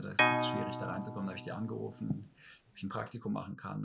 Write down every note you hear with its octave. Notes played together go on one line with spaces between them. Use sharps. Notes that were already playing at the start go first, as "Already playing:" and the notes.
B2 D#4 D#5 G#5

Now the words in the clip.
Das ist schwierig, da reinzukommen. Da habe ich die angerufen, ob ich ein Praktikum machen kann.